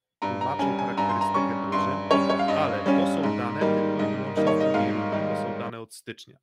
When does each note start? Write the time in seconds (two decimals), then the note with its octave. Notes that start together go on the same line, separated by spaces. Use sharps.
0.22 G2 A#5
0.41 A#5
0.59 C#4 G#5
0.62 G3
0.79 G#5
0.97 G2 A#5
1.09 C6
1.21 A#5
1.34 G3 C#4 C#6
1.72 G2 C6
2.11 G3 C#4 C#5
2.30 C#5
2.39 F5
2.48 G2 D#5
2.86 G3 C#4
3.23 G#2
3.61 D#3 G3 A#3 D#4
3.99 G#2 D#5
4.37 D#3 G3 A#3 D#4
4.47 C#5
4.60 D#5
4.74 G#2 F5
5.12 D#3 G3 A#3 D#4